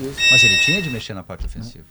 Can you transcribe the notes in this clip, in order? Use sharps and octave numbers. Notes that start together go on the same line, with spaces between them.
A#6 E7